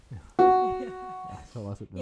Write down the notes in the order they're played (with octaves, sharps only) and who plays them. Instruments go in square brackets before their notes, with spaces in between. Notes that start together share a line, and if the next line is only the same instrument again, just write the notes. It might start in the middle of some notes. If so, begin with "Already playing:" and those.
[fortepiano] F#4